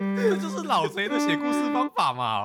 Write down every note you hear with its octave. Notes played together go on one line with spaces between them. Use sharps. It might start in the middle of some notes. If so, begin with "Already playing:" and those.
Already playing: G3
D4
D4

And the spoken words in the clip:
这就是老贼的写故事方法嘛！